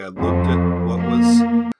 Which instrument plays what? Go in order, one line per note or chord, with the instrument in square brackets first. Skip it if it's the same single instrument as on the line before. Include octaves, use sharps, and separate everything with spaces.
[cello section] F2
A#3